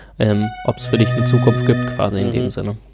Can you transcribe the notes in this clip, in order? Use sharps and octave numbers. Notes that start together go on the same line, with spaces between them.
F#5
B2 D#5 A6